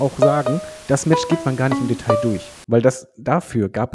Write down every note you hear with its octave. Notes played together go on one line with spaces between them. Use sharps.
D#5
D#5
B4
E4
C#4
D5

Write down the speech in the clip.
auch sagen, das Match geht man gar nicht im Detail durch, weil das dafür gab